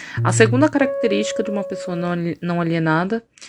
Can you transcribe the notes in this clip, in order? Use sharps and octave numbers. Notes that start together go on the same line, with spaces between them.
A#2
C#5